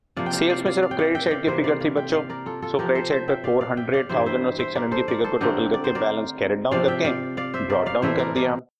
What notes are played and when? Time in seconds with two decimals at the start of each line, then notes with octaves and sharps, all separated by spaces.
0.16 C3 F3 A#3 D5 F5
0.26 G5
0.33 D5 F5
0.49 D5 F5
0.66 D5 F5
0.82 D5 F5
0.91 G5
0.98 D5 F5
1.15 E5 G5
1.26 G5
1.31 D5 F5
1.47 C3 E3 A#3 C5 E5
1.64 D5 F5
1.80 D5 F5
1.97 E5 G5
2.13 D5 F5
2.29 A#4 D5
2.46 F4 A4
2.62 F4 A4
2.79 C3 F3 C4 G4 A#4
2.95 A4 C5
3.11 C5 E5
3.28 E5 G5
3.44 D5 F5
3.61 D5 F5
3.77 E5 G5
3.93 D5 F5
4.09 G2 E3 G3 A#3 C5 E5
4.26 C5 E5
4.59 C5 E5
4.75 A#4 D5
4.92 A4 C5
5.08 A#4 D5
5.24 A4 C5
5.41 D3 A3 C4 G4 A#4
5.74 D5
5.84 C5
5.95 A#4 D5
6.71 C3 F3 C4 D5 F5
6.88 E5 G5
7.04 D5 F5
7.37 D5 F5
7.54 C5 E5
7.70 A#4 D5
7.86 D5 F5
8.02 A2 E3 A3 C4 C5 E5
8.19 A#4 D5
8.36 A#4 D5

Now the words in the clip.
सेल्स में सिर्फ़ क्रेडिट साइड की फिगर थी बच्चों। सो क्रेडिट साइड पे फोर हंड्रेड थाउज़ेंड और सिक्स हंड्रेड की फिगर को टोटल करके बैलेंस कैरेट डाउन करके ब्रॉड डाउन कर दिया।